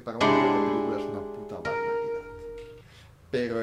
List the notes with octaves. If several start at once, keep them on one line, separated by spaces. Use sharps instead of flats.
G#3 D4 E4 G4 F#5 C6
A#4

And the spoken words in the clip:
para un guion de película es una puta barbaridad. Pero